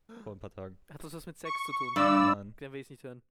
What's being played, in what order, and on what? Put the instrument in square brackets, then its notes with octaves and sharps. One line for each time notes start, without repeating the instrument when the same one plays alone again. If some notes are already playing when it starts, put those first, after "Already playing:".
[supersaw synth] C#6
[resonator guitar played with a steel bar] G2 [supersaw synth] D5 E6